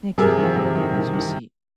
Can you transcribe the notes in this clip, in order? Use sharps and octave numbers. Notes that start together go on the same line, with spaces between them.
C3 G#4 A#4
D#3
C3
D#3
D#3
D#3